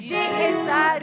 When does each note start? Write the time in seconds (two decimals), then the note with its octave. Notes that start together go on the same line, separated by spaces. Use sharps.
0.11 F4 G#4 D#5
0.47 E4 F#4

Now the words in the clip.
de rezar